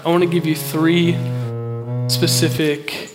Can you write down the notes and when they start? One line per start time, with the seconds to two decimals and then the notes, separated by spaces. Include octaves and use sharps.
0.19 C#3
1.02 B2
1.43 A#2
1.84 B2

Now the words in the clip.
I want to give you three specific